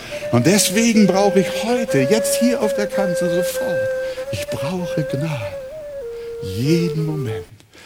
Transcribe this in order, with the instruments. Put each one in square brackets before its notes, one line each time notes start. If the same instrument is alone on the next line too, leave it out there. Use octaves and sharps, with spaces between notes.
[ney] D5
D5
D#5
D5
C#5
C5
B4
C5
B4
C5
C5
C#5
C#5
C5
C5
C5
C5
C#5
D5
D5
C#5
C5
C#5
D5
D5
D5
C#5
C5
D#5
D5
C#5
A#4
A#4
A4
G#4
G4
A4